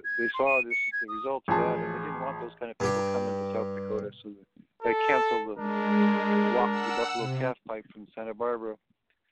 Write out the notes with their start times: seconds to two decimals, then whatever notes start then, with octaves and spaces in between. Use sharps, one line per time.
0.05 G#6
0.34 C6
0.46 D#7
0.71 C#7
0.93 G#6
1.08 D#6
1.48 A1 F3 G#4 A5
2.80 G2 G4
4.83 A4
5.57 G#3 D4 A#4
6.69 F#5 E6
7.18 C3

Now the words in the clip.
they saw this the result of that, and they didn't want those kind of people coming to South Dakota, so they canceled the walk to the Buffalo Calf Pipe from Santa Barbara.